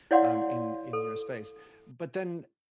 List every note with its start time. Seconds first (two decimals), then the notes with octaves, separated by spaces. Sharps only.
0.11 E4 C#5 D5 F5 F#5 C6
0.93 A4